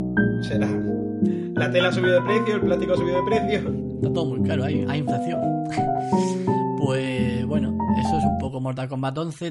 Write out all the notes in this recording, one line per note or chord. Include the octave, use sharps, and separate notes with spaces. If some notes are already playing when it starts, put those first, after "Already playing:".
Already playing: B1
A#1 G6
G#2
A#3
F3
B2 F#6
F6
B2
F#6
B5
A#3 C6
C2
C3 B5
B5
E1 F5
C3
C3
G2
B3
B3 F5
E5
D#3 F5
C3 F#5
F5
F#5
F#3 A#5
C3 A5
C3
F1
F1
A#5
F1 A5
G5
F1 F5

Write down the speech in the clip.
Será. La tela ha subido de precio, el plástico ha subido de precio. Está todo muy caro, hay, hay inflación. Pues bueno, eso es un poco Mortal Kombat 11.